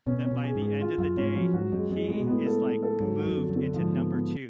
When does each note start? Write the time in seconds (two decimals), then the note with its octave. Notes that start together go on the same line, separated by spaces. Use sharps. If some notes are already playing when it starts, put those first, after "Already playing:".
0.06 B2 C#4
0.25 C#4
0.31 B2
0.43 G#4
0.55 G#2
0.62 G#4
0.80 F4
0.98 F#2 F4
1.16 G#2 C#4
1.35 F3 F#3
1.53 G#2 F#4
1.72 F#2 G#3
1.90 F#2 G#3
2.08 A2 G#3
2.20 B2
2.27 A2 B3
2.46 A4
2.64 B3
2.83 A4
3.01 G#2 F#3
3.19 F#4
3.26 F#2
3.37 D3
3.49 F#2
3.56 D3
3.74 G#2 F3
3.93 B3
4.11 B3